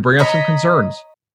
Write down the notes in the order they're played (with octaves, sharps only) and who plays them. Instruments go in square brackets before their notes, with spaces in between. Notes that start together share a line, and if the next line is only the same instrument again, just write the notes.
[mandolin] C#5 D#5 A#5 B5